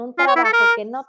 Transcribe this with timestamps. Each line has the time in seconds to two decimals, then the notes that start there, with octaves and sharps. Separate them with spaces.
0.18 F4
0.27 C#5
0.36 E4
0.44 A4
0.53 A#4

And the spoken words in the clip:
un trabajo que no